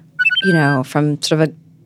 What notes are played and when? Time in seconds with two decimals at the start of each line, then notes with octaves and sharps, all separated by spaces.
0.19 F#6
0.25 E7
0.31 F#6
0.36 G7
0.42 G6